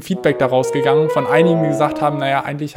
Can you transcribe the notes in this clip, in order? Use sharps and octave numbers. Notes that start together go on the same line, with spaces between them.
B2
A#4
B4
A2
D#4